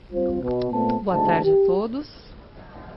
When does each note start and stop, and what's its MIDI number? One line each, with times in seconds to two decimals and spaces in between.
0.12 0.42 55
0.12 0.42 60
0.12 0.42 65
0.12 0.42 72
0.42 0.69 47
0.72 0.96 46
0.72 0.96 57
0.72 0.96 59
0.72 0.96 60
0.72 0.96 81
1.11 1.41 30
1.11 1.41 38
1.11 1.41 44
1.11 1.41 81
1.43 1.80 67